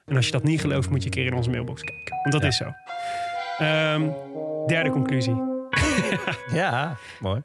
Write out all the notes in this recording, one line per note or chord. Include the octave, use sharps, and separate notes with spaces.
D#3
F#2
D#2
D#7
F#5
G6
F5
B4 F#5 G5
C#3
D#3
C4
C4
B4 C#5